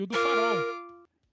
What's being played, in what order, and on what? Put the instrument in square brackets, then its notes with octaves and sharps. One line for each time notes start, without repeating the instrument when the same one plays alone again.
[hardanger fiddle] F4 D6 [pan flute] A#4